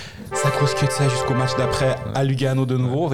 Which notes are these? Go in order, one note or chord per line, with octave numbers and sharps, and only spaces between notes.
G4 A4 C5 D5 C6 E6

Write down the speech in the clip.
Ça cause que de ça jusqu'au match d'après à Lugano de nouveau.